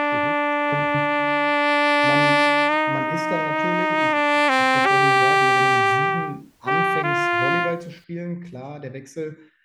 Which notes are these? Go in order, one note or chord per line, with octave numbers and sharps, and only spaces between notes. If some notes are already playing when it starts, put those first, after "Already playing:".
Already playing: D4
D#4
D4
C4
G4
G4
F4